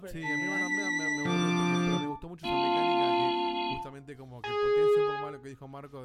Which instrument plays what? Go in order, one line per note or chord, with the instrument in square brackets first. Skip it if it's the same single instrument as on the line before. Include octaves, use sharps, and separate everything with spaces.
[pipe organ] D4 [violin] B6
[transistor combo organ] C3 F3 [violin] A5 D6
[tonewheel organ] G#3 B3 C#4 [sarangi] F4 [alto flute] A5
[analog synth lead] G#4